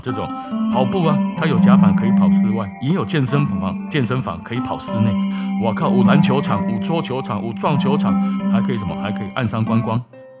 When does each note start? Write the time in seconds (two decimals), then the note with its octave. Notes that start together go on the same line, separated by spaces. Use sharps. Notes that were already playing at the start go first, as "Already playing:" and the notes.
0.08 C4
0.30 C4
0.51 A3
0.73 G3
1.04 G3
1.37 F3
1.58 G3
1.79 F3
2.00 G3
3.28 A3
4.56 C4
4.88 G3
5.83 G3
6.05 F3
6.47 G3
7.67 F3
7.75 G3
8.07 C4
8.40 G3
9.67 A3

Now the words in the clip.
这种跑步啊，它有甲板可以跑室外，也有健身房，健身房可以跑室内。我靠，有篮球场、有桌球场、有撞球场，还可以什么？还可以岸上观光。